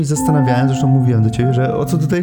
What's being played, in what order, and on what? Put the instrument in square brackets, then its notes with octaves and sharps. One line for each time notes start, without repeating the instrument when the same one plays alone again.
[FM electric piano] C4 A5
F#5
C#3 A5
F#5
C4 F5
C#3
A2
A3
F3 F5
A3
C3